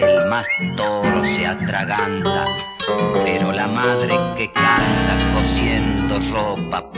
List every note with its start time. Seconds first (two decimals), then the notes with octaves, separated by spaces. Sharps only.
0.02 D5
0.17 F6
1.04 D2 G#2
1.99 A4
2.25 G3
2.46 B5
2.88 G#2
3.14 G2
3.83 B2
4.10 F3
4.56 C#4 F#4 G#4
4.78 B1 D#3 A3 C#4 F#5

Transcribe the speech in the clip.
el más toro se atraganta, pero la madre que canta cosiendo ropa